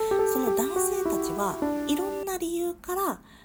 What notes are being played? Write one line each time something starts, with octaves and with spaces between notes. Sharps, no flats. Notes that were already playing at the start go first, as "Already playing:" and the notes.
Already playing: A4
G4
A4
G4
F#4
E4
D4